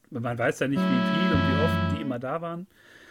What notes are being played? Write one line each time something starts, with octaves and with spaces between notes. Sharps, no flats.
F#3 A3 C#4 E4
F#2 E3 F3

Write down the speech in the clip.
Man weiß ja nicht, wie viel und wie oft die immer da waren.